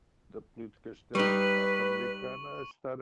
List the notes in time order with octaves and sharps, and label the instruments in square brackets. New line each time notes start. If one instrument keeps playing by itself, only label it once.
[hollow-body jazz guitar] G3 D#4 [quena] B4 [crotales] C#6 F#7